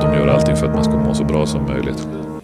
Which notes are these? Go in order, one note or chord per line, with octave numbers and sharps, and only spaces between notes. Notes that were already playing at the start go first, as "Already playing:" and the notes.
Already playing: D#2 D#3 A3 D#5
D#2 D#5
D#3 A3